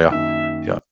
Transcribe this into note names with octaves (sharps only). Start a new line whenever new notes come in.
F#2 D#3 A#3 D#4 E5